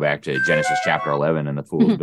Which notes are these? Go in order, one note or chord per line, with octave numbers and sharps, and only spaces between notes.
G6
C5
F#5
E5
C#6